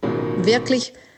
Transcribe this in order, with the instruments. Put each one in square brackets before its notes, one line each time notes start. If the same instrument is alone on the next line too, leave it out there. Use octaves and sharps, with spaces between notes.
[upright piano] A1 B2 D#3 F3 F#3 G#3